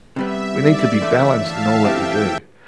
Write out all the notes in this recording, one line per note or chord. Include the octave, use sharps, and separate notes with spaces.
C3 G3 B3 E5
D5
E2 D3 A3 E5
F5 A5
E3 A3 C4 G4 E5 G5